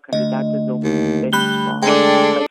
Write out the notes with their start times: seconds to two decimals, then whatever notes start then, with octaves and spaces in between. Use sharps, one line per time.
0.13 D2 D#5
0.84 D#2
1.33 G3 B5 F#6 G7
1.83 G#3 D4 A4 G5